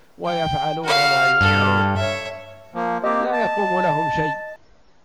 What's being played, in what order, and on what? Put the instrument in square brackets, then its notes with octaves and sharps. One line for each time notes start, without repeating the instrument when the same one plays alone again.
[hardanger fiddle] G5
[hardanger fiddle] F#4 F5 [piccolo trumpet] F6
[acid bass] G2 [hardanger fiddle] A4
[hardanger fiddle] C#5 E5
[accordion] F3 A#3
[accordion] A#3 C4 G4 [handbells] D#5
[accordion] A5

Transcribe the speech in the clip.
ويفعلون ما يؤمرون. لا يقوم لهم شيء.